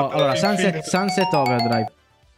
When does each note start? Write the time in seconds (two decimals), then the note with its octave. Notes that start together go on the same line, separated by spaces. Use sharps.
0.19 C#5
0.32 D#5
0.45 F5
0.96 F#5
1.09 F#5
1.21 A#5
1.34 G#5
1.46 F#5
1.59 F5
1.72 F#5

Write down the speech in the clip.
Oh, allora, Sunset. Sunset Overdrive.